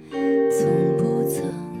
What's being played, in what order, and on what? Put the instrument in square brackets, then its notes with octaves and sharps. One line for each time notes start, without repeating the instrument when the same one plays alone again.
[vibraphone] C#4 G4 A#4 C#5 G5